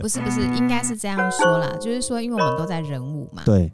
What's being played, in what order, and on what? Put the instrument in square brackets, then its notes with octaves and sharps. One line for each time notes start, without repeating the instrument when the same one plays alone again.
[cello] B2 B3
[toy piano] F#4 A4 B4 C#5 F#5
D#4 G#4 C5 C#6
A#4 C#5 D#5 B5 C#6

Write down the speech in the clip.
不是不是，应该是这样说啦，就是说，因为我们都在人武嘛，对。